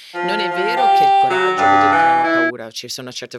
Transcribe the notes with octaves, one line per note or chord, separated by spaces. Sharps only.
F3
F3
G4
F#3
G2
E3
E4